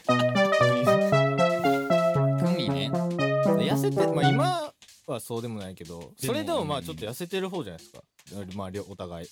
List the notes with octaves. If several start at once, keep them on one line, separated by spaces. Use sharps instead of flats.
B2 D#5
G3 D5
D#5
B2 D5
G3 D#5
C#3 E5
F3 E5
C#3 F5
F3 E5
C#3
F3
C#3
F3
C#3 D#5
E3 G3
C#3
E3 G3
C#3 F#5